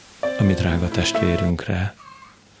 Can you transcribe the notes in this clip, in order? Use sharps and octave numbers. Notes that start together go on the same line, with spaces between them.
C4 D5
F3
A2
E4
A3 E5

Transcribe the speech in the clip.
ami drága testvérünkre,